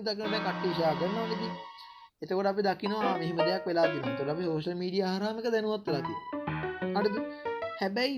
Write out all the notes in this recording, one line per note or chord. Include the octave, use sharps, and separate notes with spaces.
F2 A2 D#4 A#5 B5 C#6
B5
G#3 B3 C4 F4
F#4
A#4 D#5 A#5
E4 F4 C#5 E5
C4 C#4
E3
B5
D4
D#2
F#4
F#3
B4
D4
A#4
E5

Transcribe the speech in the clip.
දක්න දැ කට්ටේෂයා කරන්න ඕනෙති එතකොට අපි දකිනවා මෙහම දෙයක් වෙලා තින තොට අපි සෝෂල් මීඩිය හරමක දැනුවත්ලා තියෙන අඩද හැබැයි